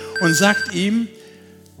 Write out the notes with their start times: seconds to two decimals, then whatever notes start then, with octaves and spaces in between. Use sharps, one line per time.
0.16 G6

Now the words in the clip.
und sagt ihm,